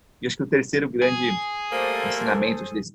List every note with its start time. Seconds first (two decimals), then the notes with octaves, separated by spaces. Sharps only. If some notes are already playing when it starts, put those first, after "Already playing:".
1.02 G#4
1.70 G3 A3 A#3 A4 C5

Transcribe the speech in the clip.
E acho que o terceiro grande ensinamento desse